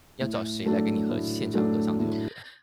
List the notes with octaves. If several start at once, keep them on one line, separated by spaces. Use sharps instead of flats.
A2
F#3 A3 D4
A2
F#3 A3 D4
A2